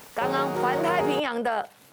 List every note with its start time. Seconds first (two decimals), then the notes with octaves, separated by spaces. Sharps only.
0.20 D#3 F#3 A#3 G#4 C#5
0.38 G#4 C#5
0.55 F#4 A#4
0.72 C#5
0.86 A#4
0.98 G#4